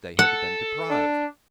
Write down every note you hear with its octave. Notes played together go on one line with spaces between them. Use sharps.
A4 F#5
D4